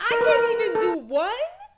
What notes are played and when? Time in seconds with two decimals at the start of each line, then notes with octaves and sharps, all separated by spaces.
0.11 A#4
0.21 B4
0.29 A#4
0.75 A4